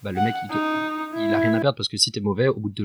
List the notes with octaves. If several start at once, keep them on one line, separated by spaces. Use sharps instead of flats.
F#5
D#4
E4